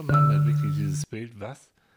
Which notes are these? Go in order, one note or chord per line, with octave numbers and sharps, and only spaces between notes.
D3 E6